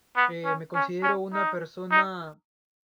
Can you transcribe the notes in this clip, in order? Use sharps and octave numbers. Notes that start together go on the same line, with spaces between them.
B3
C#4
C#4
C#4
D#4
D#4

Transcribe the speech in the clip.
Eh, me considero una persona,